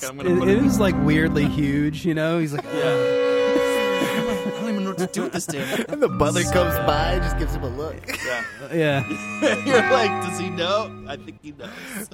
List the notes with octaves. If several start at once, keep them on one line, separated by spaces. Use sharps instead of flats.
B1 E2 G3 C4
C#4 B4
B2 F#3 D4
D#2 D5 G5
F2 C3
F#1
G#2 D#6
F#4 G5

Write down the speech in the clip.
It's- I'm gonna it, put it it. is like weirdly huge, you know. He's like, Yeah. "Ah." I don't even know what to do with this damn. And the butler So comes good, by, man. just gives him a look. Yeah. yeah. You're like, does he know? I think he knows.